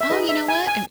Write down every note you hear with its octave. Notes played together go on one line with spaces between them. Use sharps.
E5
D#4 G#4 B4 D#5
E5
G#5
G#5